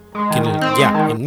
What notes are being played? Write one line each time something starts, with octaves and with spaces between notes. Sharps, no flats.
G#3
D#3
D#3
C4
G#3
D#3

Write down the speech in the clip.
quien ya en